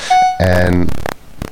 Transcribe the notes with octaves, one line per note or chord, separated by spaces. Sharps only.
F#5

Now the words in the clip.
En